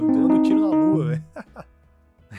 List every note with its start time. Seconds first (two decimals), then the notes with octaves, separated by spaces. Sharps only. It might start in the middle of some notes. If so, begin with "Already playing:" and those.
Already playing: D#4
0.09 C4
0.30 D#4
0.51 D#4
0.72 D#4
0.93 D#3